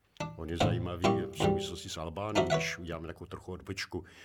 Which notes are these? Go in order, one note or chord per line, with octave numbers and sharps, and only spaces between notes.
D4
A1 G#2 C#3 E4 C5 G5
A#2 G3 E4 G4 C6 C#6
D2 G#2 G3
D4 D#4 F4 F#4 C5 E5
B4 C#5 E5 F#5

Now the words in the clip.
On je zajímavý v souvislosti s Albánií, když uděláme takovou trochu odbočku,